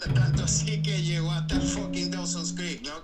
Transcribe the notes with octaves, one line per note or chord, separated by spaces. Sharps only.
B2 D3
D#3 G#3
F3 C#4